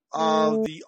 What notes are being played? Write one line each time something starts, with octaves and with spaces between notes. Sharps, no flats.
A3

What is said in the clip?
uh, the